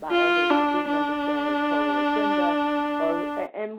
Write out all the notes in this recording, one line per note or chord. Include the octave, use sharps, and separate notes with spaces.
F4
D4
D4